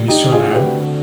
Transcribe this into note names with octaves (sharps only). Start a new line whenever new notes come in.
D#4 G4
F4 G#4
G4 B4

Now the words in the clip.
Missionário,